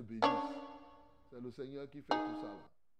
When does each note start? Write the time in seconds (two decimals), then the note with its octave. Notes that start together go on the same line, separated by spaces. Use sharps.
0.22 C#4 D4 C#5
2.11 D#4 G#4